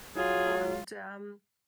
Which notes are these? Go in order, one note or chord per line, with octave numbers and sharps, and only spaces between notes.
F#3 F4 G#4